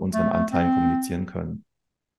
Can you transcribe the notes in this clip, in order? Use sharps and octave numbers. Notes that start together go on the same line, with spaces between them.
A3
A3
C4